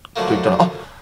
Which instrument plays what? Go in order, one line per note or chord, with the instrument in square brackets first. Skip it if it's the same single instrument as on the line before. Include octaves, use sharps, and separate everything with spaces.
[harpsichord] D3 F3 F#3 A3 A#3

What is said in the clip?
言ったら、あ、